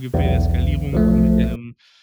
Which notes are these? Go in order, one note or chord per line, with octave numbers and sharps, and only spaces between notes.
B1 E2
B1 F3 A3